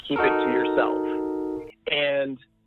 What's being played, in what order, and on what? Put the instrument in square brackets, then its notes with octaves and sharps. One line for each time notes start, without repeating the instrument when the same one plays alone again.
[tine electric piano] D#4 F#4 A4 A#4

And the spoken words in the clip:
keep it to yourself, and